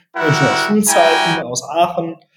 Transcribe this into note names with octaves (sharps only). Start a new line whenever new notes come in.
G3 E4 F#4 A#4 E5 F#5
G3 E4 F#4 G5 G#5 A#5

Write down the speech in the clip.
kenne ich schon aus Schulzeiten, aus Aachen,